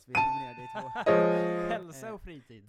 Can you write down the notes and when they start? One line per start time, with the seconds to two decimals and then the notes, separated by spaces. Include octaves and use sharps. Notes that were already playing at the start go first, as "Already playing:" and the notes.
0.15 A5 D#7
1.06 F3 G#3 C#5 D#5